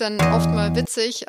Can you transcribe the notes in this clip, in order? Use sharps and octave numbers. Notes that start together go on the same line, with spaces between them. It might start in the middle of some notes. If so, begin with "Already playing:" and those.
E2 D#5